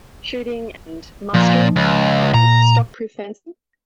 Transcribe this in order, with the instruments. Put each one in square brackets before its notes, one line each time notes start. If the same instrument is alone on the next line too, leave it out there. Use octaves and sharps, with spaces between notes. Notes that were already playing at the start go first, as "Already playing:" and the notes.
[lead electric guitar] A#2 [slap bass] F3
[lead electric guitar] C#2
[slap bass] A#2 [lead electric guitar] A#5